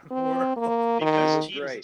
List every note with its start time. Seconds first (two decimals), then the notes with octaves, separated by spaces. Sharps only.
0.11 C4
0.57 A#3
1.01 D#3